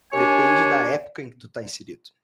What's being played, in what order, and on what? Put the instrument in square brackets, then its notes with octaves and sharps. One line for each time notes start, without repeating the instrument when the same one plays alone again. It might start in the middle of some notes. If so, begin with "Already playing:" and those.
[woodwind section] D#2 D4 G4 C#5 G#5